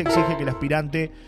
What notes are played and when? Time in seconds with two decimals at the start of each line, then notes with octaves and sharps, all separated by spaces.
0.06 E4
0.09 A#4
0.13 A4
0.17 C5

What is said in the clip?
exige que el aspirante